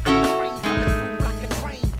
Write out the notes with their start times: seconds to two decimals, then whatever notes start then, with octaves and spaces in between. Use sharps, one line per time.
0.06 C#4 E4 F#4 A4 C#5
0.63 G#3 A3 D#4